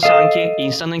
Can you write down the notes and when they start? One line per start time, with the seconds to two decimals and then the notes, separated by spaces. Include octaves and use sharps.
0.03 A4 D#5 F5